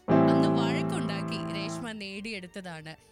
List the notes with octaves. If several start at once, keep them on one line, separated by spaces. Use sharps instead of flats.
A2 E3 G3 C4 E4